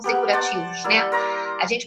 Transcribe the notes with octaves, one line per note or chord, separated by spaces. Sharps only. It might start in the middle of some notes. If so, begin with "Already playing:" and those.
A#3 B3 G4
C5 D5 F#5 A5
G3 A#3 E4
A#4 C5 A#5 D6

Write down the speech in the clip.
ser curativos, né? A gente